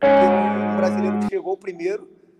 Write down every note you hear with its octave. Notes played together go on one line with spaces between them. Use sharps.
G#2 C#4